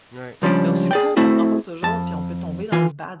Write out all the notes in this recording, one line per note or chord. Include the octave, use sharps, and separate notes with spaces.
C#2 F3 G3 C#4 D4
G#4 D5 G5
A3 C4 E4 F#4
F2 A5
E3 F4 G#5